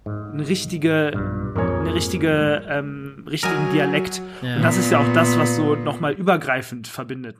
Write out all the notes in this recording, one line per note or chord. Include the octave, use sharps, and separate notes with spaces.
G#2
B1 G2 A#2
F2 G#2 A#3 G#4 C#5
G#3
F#3 A#4 D#5 G#5
A#2 B3